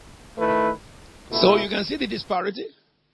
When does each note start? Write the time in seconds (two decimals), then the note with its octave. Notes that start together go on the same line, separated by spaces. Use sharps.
0.38 D#3 A3 E4 B4
1.29 C#2 B2 A3 E4 G#4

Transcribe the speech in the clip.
So you can see the disparity.